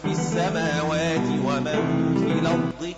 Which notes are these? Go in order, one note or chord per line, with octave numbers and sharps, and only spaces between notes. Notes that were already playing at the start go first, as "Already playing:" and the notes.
E2 D3 G3
B3
A3
F2 E3
C2 B2 G3
F2 C3 E3 A3
G3
A3
D2 C3 E3 B3
B3